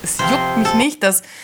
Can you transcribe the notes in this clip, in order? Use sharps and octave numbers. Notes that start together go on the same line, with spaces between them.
C3 F3 C4 C5
A4